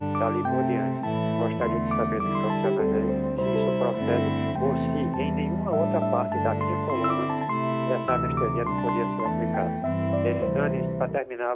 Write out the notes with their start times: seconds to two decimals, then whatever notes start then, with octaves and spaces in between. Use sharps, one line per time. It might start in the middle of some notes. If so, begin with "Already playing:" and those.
Already playing: G2 D3 G3 D4
0.15 D6
0.44 C3 A3 C4 G5
1.03 A2 E3 A3 E4 A5
1.61 E2 D3 A3 C6
1.91 D6
2.20 D3 G3 E4 D6
2.35 C6
2.50 A5
2.65 G4
2.79 D2 D3 G3 C4 A4
3.09 C5
3.38 C3 G3 E4 C5
3.56 A4
3.67 C5
3.97 G2 D3 A3 C4 E4
4.55 E2 C3 E3 A3 C4 G5
5.14 E2 E3 G3 A5
5.72 A2 G3 D4 E5
6.02 E5
6.31 G2 D3 A3 D4 A5
6.61 C6
6.90 D3 C4 E4 C6
7.04 E6
7.10 D6
7.30 A5
7.41 A5
7.49 C3 A3 E4 C6
8.08 D2 C3 E3 E6
8.37 D6
8.66 C3 G3 D4 C6
8.78 A5
8.89 C6
9.20 C6
9.25 E2 E3 A3 A5
9.54 G5
9.83 G2 E3 C4 E4 E5
10.13 D5
10.42 D2 C3 E3 G3 C5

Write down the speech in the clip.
dali por diante. Gostaria de saber dos profissionais aí se isso procede ou se em nenhuma outra parte da minha coluna essa anestesia não podia ser aplicada. É, Anne, para terminar,